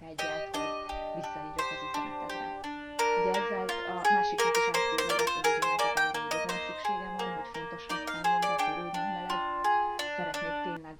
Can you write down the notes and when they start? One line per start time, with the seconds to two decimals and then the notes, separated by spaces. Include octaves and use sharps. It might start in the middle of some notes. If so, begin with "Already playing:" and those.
0.19 G4 D#5
0.54 D4 D#5
0.89 G4
1.24 D4
1.59 G4 C5
1.94 D4
2.29 G4
2.64 D4
2.99 A#3 A#4
3.34 A#3
3.69 F4
4.05 G#4
4.38 A#3 A#4
4.55 A#4
4.74 A#3 C5
4.98 C5
5.09 F4 D5
5.19 A#4
5.27 C5
5.44 G#4 A#4
5.62 C5
5.79 A#3 D5
5.97 G5
6.14 A#3
6.31 D#5
6.49 D#4 C5
6.85 G#4
7.19 A#3
7.54 A#3
7.90 D#4 D5
8.07 F5
8.24 G#4 C5
8.42 D5
8.59 D4 G5
8.94 D4
9.30 F4
9.64 G#4
9.99 D4
10.34 D4